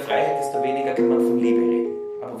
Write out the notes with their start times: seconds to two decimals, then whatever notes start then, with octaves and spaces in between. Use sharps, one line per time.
0.10 G#4 C#5 F5 G#5
0.54 G#4 C#5 F5 G#5
0.97 B3 F4 A#4
1.41 B3 F4 A#4
1.85 G#4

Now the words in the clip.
Freiheit, desto weniger kann man von Liebe reden. Aber